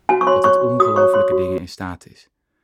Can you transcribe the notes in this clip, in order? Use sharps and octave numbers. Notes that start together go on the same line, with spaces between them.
F#4 G#5
C#6
C#5 C6
C#5 C#6
F#4
F#4 D#6
C#5 C#6
C#5 C6
F#4